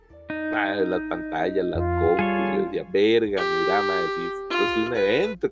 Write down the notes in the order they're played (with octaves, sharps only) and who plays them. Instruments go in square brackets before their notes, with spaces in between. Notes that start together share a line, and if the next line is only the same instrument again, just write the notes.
[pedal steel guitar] D#4
[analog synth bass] F2 [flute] F4
[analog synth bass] G3 [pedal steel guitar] G#4 A4 C#5
[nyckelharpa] G4
F4
B4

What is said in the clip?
Mae, las pantallas, las compus, yo decía, verga, mira, mae, si esto es un evento